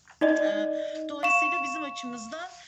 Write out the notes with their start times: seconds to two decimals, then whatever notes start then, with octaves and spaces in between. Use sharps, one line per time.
0.21 D#4 D5 D#5
1.23 F5 C#6 E7